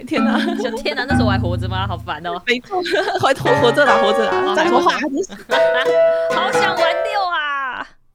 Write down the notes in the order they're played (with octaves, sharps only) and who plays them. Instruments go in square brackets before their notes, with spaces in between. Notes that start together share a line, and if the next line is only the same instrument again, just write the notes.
[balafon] A3 B3 [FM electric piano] C#4
[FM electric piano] E2 A2 [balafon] B3
[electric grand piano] C#3 C#4 D5 A5 A#6
A#4 C#5 G5 D6 G#6
F#4
F4
[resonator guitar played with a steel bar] B4 C5 D#5 E5 A#5
B4 E5
G#3 B3 C5
A2 C#3 G#3 B4 G#5
C5 D5 E5 F5 A#5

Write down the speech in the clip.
天哪！就天哪，那时候我还活着吗？好烦哦！没错，还活活着啦，活着啦！讲什么话？好想玩六啊